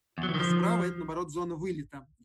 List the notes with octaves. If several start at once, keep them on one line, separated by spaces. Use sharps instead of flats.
E2
F#3
E3
D#3
F3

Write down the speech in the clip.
а справа это, наоборот, зона вылета.